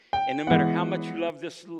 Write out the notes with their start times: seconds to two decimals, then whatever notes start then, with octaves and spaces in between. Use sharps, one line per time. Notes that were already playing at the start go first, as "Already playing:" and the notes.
0.13 G5
0.47 E3 G#3 B3 F#5